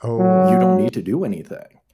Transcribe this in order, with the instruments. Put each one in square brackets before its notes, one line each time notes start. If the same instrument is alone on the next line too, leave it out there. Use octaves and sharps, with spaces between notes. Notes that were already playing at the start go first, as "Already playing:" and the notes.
[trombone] F#3